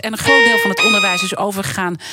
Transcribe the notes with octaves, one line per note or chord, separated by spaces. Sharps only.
A#4
D#6